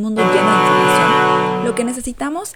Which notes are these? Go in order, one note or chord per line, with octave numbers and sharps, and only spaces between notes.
B2 D3 F#3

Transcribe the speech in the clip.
mundo lleno de información, lo que necesitamos